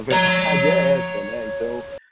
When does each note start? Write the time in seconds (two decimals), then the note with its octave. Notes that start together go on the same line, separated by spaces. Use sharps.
0.12 C#5 A#5